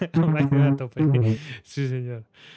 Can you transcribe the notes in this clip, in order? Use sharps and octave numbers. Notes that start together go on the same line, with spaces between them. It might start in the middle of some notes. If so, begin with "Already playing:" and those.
E3
D#3
C#3
C#3
D#3
C#3
B2
A2